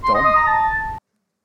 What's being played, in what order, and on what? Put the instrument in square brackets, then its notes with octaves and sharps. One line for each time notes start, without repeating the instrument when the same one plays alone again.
[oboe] C6
D#5
D#6
A#5
A5